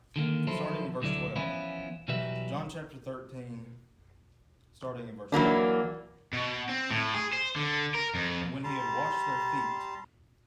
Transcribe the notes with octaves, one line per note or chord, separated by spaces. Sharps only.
D3 D#3 A3 A#3
D3 F3 F#3 E4 A4 C5
D2 D3 F#3 E4 D5
E3 F3 B3 C#4 E4 F4
B2 E3 F#3 G3 B4 E5
E3 F#3 A#3 D4
B2
C4
A2
G#4
C5
D3
A#4
F2
G3 A5 A#5 C6